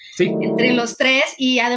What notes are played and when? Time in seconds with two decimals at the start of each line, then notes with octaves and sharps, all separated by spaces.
0.22 D#3 F#3 G3 A3 D#4 E4